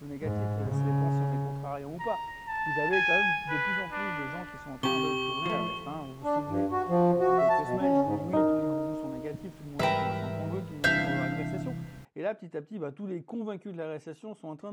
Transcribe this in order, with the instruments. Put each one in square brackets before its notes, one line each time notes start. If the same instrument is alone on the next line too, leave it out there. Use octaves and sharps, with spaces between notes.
[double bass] G#2
C#3
[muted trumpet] A#5
A5
G#5
B4
D4
[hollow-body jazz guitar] C3 G4 [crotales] C#6 G7
[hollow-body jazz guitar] F3 A3
[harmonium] D4
G2
F#4
F3
F#4
E5
A5
B2
C#4
G#2
[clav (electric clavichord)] D#4 A#4
[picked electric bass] G#2 E3 G3 [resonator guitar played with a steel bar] A#4 B4 G5 [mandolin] E5 A#5
[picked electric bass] G1 D4 [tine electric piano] C3 E3 G3 [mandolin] E5 F5 G6